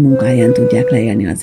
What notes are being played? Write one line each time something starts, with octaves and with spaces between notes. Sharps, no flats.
C5
B4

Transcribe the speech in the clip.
munkahelyen tudják leélni az